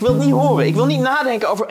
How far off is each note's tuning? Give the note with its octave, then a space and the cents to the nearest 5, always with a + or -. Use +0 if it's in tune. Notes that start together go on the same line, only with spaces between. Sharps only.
D#3 +0 C#4 -20